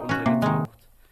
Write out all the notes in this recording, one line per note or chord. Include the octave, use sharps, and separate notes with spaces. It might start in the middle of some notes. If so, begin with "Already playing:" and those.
Already playing: D#4
C#4 F#4
C3 A#3
D#3 G#3